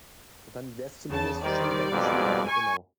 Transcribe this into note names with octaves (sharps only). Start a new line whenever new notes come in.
E2 C#3 A5
D#3 G3 C5 D5
F2 G#2 B2
G#5 C#6